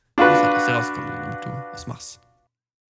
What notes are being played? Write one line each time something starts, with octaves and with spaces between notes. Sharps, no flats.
D4 F4 F#4 B4